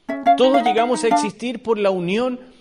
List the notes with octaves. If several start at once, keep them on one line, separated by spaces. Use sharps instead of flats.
C#4 E5
C#4 F5
D#4
F5
D#4
F#5
D#4 F5
D#4
D4 F5